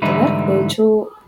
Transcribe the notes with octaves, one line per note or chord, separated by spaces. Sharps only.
G#2 D3 E3 G3 D#4 E4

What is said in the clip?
tener. De hecho,